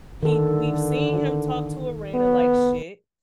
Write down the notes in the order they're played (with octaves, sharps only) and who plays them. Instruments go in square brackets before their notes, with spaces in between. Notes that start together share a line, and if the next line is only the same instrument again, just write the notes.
[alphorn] D3 [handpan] D#3 A4
[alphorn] B3